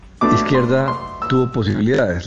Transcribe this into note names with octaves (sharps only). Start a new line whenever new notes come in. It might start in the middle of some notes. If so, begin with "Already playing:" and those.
B2 A3 D4 D6
C6
C6
E6